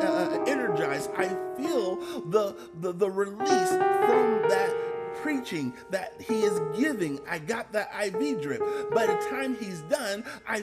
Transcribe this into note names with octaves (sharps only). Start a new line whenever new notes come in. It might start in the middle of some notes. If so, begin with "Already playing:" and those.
Already playing: D#4 E4
F4
G#4
G4
G#4
G4
F#4
F4
G4
F#4
F#4
G4
G#4
A4
A#4
A4
G#4
A4
A4
G#4
A#4
A4
G#4